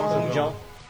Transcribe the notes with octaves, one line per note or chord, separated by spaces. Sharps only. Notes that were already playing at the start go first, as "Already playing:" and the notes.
Already playing: G#3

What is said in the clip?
mundial.